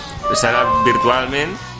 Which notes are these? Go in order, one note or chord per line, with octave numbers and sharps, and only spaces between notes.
D5
D#5
G5
D5
C5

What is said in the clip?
serà virtualment